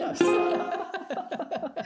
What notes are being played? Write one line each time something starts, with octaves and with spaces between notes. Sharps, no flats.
F4 G#4 C5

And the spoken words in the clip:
Right, yes.